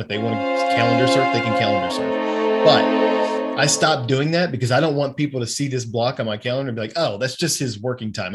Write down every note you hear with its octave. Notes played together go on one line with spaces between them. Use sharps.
C#4 F4 C5 F5
A3 C4 D#4 A4 C#5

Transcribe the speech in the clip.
If they want to calendar surf, they can calendar surf. But I stopped doing that because I don't want people to see this block on my calendar and be like, oh, that's just his working time.